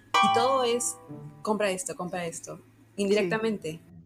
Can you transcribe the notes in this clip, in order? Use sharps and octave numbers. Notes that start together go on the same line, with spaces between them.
G5 B5 C#6 D6